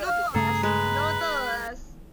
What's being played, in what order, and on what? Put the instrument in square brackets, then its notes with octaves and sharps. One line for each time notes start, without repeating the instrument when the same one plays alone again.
[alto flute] F5
[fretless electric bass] G2 C#3 A3 [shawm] G#4 [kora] A4 [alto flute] A#5
[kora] G#3 [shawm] B4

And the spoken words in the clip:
grandes. todas, no todas,